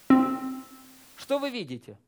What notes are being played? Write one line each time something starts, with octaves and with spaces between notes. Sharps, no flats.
C4